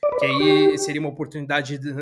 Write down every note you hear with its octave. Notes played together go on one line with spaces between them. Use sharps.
D5
B4
D5
C#6
G4